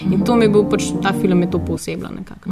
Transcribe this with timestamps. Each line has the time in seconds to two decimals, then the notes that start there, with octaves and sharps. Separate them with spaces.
0.01 D#2
0.19 D3 F3 A3 C4
0.38 D#2
0.56 D3 F3 A3 C4
0.76 D3
0.94 F#3 A#3
1.14 D3
1.32 F#3 A#3
1.51 F2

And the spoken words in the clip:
In to mi je bil pač ta film, je to posebno nekako.